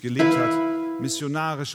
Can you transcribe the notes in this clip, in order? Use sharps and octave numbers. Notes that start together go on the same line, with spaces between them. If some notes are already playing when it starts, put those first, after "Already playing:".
E4 B4 F5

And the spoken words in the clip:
gelebt hat missionarisch